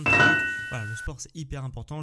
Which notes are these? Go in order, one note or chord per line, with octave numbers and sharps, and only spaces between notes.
E7
A#6
F#6